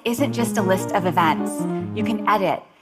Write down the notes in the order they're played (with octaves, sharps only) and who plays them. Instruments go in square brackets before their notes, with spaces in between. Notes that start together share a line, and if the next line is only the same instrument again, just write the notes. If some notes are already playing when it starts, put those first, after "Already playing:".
[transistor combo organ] A#2 D#4
G#3 B4
A#2 A#4
G#4
D4 A#4
A#2
G#3
D4 F#4
F3 D#4
F4
G#2
G#3 D4
D4